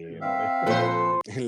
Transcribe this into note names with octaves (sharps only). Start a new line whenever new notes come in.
C4 E5 F5
F2 A#2 A4 B4 C5